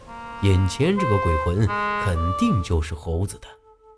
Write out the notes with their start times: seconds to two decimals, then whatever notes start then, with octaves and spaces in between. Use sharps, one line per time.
0.08 A#3
0.97 C5
1.68 G#3
2.16 D5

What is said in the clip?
眼前这个鬼魂肯定就是猴子的，